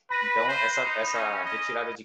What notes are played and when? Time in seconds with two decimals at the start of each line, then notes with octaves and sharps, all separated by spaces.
0.10 B4 B5 A#6 D#7
0.49 C5
0.84 D#4
1.14 C#4
1.45 D#5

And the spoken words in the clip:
Então, essa, essa retirada de